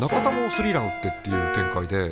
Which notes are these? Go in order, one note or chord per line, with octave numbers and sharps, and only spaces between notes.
G1 A3 F5 G#5
F4
E4 F6 D#7
A#3 F#4